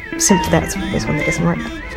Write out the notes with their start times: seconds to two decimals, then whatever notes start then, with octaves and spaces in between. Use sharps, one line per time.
0.12 E4
0.29 A#5
0.44 E2
0.62 G4
0.76 G3
0.91 A2
1.07 D4
1.21 C5
1.38 D#3
1.56 A#3